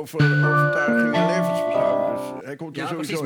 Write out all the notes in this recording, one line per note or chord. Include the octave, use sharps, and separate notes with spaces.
D3 F#6
F3 D5 D6
A#3
F3 D4 E5 A5 C#6
C3 G3 D#5